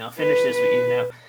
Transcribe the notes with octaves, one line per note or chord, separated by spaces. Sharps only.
B4
B4